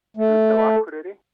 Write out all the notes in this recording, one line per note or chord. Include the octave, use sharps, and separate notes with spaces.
A3
A4